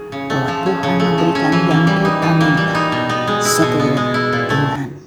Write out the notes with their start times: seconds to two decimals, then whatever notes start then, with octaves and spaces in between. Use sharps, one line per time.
0.12 C#3
0.30 A3
0.48 F3
0.66 C#4
0.83 C#3
1.00 A3
1.18 F3
1.35 C#4
1.52 E3
1.71 A#3
1.87 G3
2.05 D#4
2.22 E3
2.41 A#3
2.57 G3
2.75 D#4
2.92 B2
3.09 B3
3.27 G#3
3.45 E4
3.62 B2
3.80 B3
3.97 G#3
4.14 E4
4.33 A#2
4.50 A3